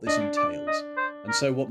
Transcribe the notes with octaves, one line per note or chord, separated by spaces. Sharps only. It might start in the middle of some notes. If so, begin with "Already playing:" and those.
D4 D#5
D5
D#5
C5
A#4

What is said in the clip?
this entails. And so, what